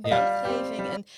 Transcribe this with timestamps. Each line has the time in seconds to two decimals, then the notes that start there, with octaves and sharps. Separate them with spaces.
0.04 D#5
0.11 G3 D5 F5
0.45 C4 G4
0.79 G3